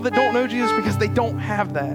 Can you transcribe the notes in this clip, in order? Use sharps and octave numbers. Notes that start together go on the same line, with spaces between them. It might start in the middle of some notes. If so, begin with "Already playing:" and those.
G#4
A4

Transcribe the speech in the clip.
that don't know Jesus because they don't have that.